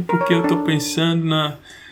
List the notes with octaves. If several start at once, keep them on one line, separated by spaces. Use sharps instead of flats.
A#4
C#5
A4
D4